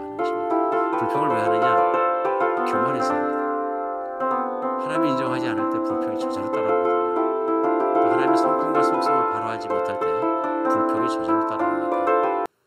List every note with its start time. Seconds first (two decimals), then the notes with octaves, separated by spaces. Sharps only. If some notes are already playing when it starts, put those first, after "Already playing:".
Already playing: D4 G4
0.19 F4 A4
0.50 E4 G4
0.72 F4 A4
0.93 G4 B4
1.14 B4 D5
1.30 A4 C5
1.45 F4 A4
1.62 F4 A4
1.77 B4 D5
1.94 A4 C5
2.25 G4 B4
2.40 F4 A4
2.57 B3
2.72 C4
2.88 D4
3.00 C4
3.10 D4
4.20 C4
4.31 B3
4.62 C4
4.95 E4
5.26 D4
5.58 C4
5.89 B3
6.21 C4
6.36 D4
6.53 A4 C5
6.68 F4 A4
6.85 F4 A4
7.16 E4 G4
7.48 E4
7.63 D4 F4
7.80 E4 G4
7.95 F4 A4
8.11 D4 F4
8.27 E4
8.43 C4
8.59 D4
8.75 F4 A4
8.94 B4
9.06 F4 A4
9.70 A4 C5
10.01 A4 C5
10.22 E4
10.44 D4
10.65 C4
10.97 C4
11.28 E4
11.59 D4 F4
11.91 B4 D5
12.07 A4 C5
12.23 G4 B4